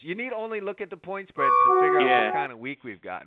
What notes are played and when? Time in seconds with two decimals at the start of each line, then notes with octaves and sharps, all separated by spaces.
1.37 B4 C#6 D6
1.68 F#4 F#5
2.28 G#5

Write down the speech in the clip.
You need only look at the point spreads to figure out Yeah. what kind of week we've got.